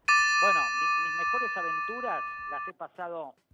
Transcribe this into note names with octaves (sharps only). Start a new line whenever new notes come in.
D6 A6 D#7